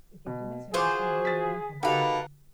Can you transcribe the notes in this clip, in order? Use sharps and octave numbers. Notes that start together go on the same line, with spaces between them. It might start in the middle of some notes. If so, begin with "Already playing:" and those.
B2
F4 F#4 G#4 C5 G#5 D6
A6 B6
A#3 D#4 F#4 G4 A4 B4 F5